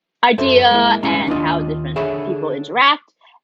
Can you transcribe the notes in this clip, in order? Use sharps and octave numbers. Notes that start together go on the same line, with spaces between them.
F#2 A4 C5 E5
G#3 A#3 E4
G3 G#3 C#4 E4 F5
D#2 D4 F4 D#5
D3 G#4 C#5 E5 B5